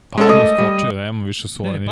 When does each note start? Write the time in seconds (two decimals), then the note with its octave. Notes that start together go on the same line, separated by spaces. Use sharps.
0.18 G#3 C#4 A4
0.29 A3 D#5
0.58 G3